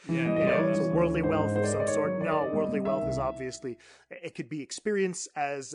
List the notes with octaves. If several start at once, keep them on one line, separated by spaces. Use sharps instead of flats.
E3
G3 D#5
D#5
G3 D5
E3 C#5
E3
D2
E3
G#2 C5
G#2
G#3 C5
D5
G#3 D#5
D5
D#3 C#5
F#3
D#3 D5
D5
D#3
D#5
G3
G3
D#3 E5
C2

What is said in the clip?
Yeah, You know, yeah, so absolutely. worldly wealth of some sort. No, worldly wealth is obviously, it could be experience as,